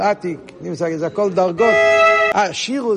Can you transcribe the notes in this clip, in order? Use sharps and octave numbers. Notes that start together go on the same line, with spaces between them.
G#4 E5